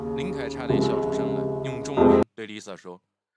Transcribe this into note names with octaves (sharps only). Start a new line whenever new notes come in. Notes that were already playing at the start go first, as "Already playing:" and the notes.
Already playing: D#2 C#3
C#2 C3 F3
F2 C3 F3 G#3 C4